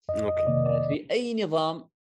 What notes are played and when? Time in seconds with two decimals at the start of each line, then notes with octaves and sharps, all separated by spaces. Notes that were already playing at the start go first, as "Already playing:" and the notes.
0.09 F2 D#5
0.28 D#5
0.39 D#5
0.47 C3 D#3 A#3 D5
0.66 D5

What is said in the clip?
okay. آآ في أي نظام